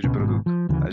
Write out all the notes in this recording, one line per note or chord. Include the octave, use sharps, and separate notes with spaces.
C#2 B2 C#4
G#1 G#2 B2
F3
D2 C#3 E3